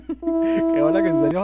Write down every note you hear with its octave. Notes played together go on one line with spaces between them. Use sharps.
E4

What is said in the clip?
Qué hola que en serio